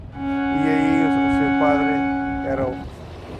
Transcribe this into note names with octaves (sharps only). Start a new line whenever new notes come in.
C#4 F#5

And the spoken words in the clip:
e aí o, Sr. Padre era o